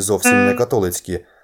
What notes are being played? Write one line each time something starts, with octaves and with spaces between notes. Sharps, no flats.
B3